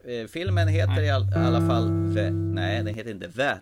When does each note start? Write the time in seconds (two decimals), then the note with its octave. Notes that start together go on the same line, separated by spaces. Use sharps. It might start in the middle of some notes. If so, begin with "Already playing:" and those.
0.47 G2
1.36 E3